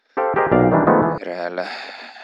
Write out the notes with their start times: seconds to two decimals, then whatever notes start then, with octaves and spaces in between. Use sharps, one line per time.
0.17 G4 A4 C5 F5 G5
0.36 G4 G#4 A#4 C5 D#5
0.52 B1 A#2 D5 F5
0.72 D#3 E3 G3 D4
0.87 D#3 F3 G#3 A3 B3
1.03 E3